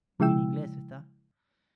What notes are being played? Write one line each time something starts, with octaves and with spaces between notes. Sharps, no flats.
C#3 F3 G#3 E4 G5 E6